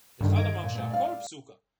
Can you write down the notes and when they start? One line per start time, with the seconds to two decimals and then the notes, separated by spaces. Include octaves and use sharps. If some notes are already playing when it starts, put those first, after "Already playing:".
0.21 G2 D3 D#3
0.36 A#4 D#5 G#6 D7
0.63 A#2
0.75 A#2 A3
0.90 D5 F5